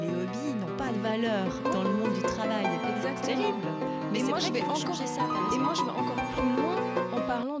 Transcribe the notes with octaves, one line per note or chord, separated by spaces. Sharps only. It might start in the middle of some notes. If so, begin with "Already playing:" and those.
Already playing: G3 D#5
B2
B3
B2
G3
B2
A3
B2
C4
B2 C5
A3 C5
B2 B4
F#3 C5
C4 E5
A3 G5
B2 F#5
F#3
C4
G3 A5
D#3
C4
D#3
G3
D#3
F#3 A5
D#3
B3
D#3 B5
D#6
C6
F#3
D#6
D#3 B5
F#3 B5
B2 A5
C4 G5
B2 C5
F#3 A4
A4
B2 B4
F#3 C5
C4 D#5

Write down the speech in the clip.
les hobbies, n'ont pas de valeur Ouais. dans le monde du travail. Exactement. Terrible. Mais Et c'est moi, vrai je vais encore- changer ça, t'as raison. Et moi, je vais encore plus loin en parlant